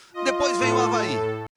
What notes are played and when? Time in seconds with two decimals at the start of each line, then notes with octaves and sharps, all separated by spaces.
0.14 F4 D#5
0.60 A2 A4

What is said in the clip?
Depois vem o Havaí.